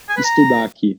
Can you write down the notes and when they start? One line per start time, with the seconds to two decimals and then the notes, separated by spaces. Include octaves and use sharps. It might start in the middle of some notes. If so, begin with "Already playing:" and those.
0.09 G#5
0.17 B4
0.24 A#5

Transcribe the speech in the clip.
estudar aqui.